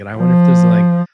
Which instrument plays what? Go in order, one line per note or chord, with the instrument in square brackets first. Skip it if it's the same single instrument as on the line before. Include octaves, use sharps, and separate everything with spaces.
[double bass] F3